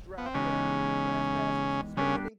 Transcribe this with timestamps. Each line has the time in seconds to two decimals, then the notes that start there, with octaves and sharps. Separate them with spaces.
0.18 B3
0.26 C4
0.34 C#3 E3 G#3 B3 C#4 D#4 G4
1.97 C#3 G3 B3 C#4 D4 G4